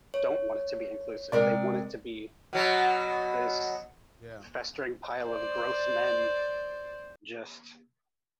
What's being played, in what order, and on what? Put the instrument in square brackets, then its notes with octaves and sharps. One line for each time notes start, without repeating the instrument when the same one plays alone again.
[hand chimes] C#5
[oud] C3 G#3 A#4 [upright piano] D5
[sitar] B2 F#3
[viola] C5 D5